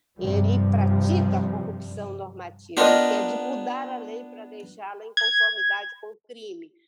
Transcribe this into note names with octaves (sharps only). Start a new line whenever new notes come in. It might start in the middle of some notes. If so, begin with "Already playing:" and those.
G2 C3 F3 G3
B3 D4 F4 G4 A#4 D#5
G#6